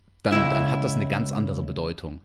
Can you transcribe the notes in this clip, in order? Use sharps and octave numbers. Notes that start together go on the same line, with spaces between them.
C#2 F#2 E4 E5